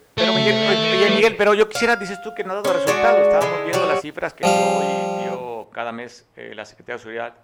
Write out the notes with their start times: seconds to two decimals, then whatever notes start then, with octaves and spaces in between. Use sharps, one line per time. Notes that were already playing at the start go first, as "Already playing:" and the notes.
0.18 A3 A4
1.75 F5
2.64 C#4 C5
2.87 G#3 D4 F#4
3.41 D3 G#3 E4
3.73 F#3 G3 F#4
4.43 F3 G3 F5